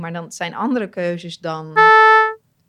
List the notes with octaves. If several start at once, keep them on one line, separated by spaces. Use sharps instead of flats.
A4